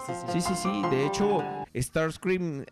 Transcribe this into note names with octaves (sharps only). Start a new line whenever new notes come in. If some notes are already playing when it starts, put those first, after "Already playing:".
Already playing: C4 C6
F3
F3
F4 C6
C4 D6
F3 C6
G3
D3
G#5
D3